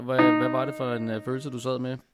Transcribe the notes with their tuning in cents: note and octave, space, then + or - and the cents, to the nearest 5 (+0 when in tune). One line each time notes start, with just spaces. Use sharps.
D#4 -15